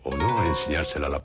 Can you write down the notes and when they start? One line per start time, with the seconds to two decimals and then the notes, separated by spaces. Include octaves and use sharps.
0.12 C#5
0.20 A#4
0.28 B4
0.37 C5
0.45 F#4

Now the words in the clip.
o no enseñársela a la